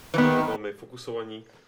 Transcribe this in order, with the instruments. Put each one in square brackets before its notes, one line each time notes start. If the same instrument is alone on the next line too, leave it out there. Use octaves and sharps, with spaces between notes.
[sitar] E3
[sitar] D#3 [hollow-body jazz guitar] B3